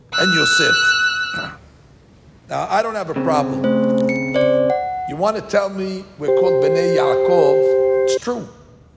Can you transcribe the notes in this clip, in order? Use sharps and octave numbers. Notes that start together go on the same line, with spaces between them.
E6 F#6
C#3 C4
A3 C5
C#7
C5 D5
F#5
G4 C5